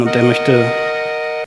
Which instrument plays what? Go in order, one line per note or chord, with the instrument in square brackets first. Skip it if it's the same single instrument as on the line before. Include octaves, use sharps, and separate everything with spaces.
[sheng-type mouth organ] A#4 D#5 F#5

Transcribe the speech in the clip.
und er möchte